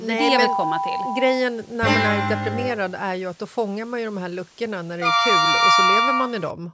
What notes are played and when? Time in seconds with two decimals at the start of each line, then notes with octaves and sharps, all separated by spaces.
0.18 G5 B5
1.83 G#2 G3 C4 D4
5.04 F5 A#5 D6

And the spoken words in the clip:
det är Nej, det jag vill komma till. Grejen när man är deprimerad är ju att då fångar man ju de här luckorna när det är kul och så lever man i dem.